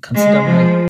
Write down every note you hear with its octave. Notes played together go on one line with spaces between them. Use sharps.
G#3
F3